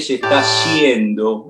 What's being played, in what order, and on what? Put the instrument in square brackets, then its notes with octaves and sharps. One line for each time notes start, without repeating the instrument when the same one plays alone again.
[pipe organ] A2 [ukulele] G4 [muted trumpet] D5 [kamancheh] A5